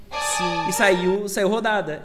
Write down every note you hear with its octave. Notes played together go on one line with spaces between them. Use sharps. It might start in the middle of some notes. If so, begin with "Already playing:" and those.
D5 G#5 A5 D#6
A#4 A5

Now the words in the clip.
Sim. E saiu, saiu rodada.